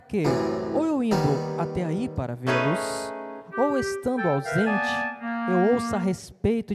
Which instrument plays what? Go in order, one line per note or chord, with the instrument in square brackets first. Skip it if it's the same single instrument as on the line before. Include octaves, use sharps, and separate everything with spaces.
[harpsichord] C2 F#2 A2 E3
D#2 D#3 G3 B3
[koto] A3 C#4 D#4 G#4 B4
[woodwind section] G4
A4 G5
A#4 B4 E5 F5 G5
A#3 B3 D5 G#5 A5
A#3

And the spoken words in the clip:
que, ou eu indo até aí para vê-los, ou estando ausente, eu ouça a respeito